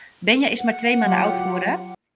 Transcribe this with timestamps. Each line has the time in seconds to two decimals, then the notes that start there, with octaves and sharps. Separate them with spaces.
0.59 F#5
1.04 F#3 F4 G4